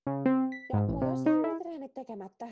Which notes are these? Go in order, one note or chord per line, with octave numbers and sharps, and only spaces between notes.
C#3
C4
B6
G#2
A1
C3
D#4
E4